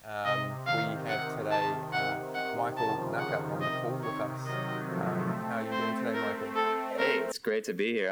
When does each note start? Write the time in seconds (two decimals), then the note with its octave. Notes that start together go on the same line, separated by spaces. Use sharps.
0.24 C3 D#5
0.67 C3 D#3 F5
1.09 F#5
1.51 A5
1.93 F#5
2.35 F#5
2.77 C#3 F3 A5
3.19 F#5
3.61 C3 D#3 D#5
4.03 C#5
4.46 D#3 F#3 D#5
4.87 F3 A3
5.30 A3 C4
5.58 A3 C4
5.72 C5
5.86 A3 C4
6.14 A3 C4 A#4
6.56 A4
6.99 A#4